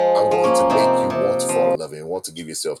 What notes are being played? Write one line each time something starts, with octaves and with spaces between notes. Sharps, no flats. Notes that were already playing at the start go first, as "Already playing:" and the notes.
Already playing: F3 G#3
F3
A#3 C#4
C3 C4 D#4
C3
F3